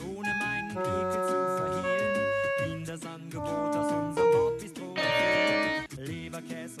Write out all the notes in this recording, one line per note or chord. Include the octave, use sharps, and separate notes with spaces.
G#5
F#3
C#5
D4
A#4
D3 C#4 D#4 D5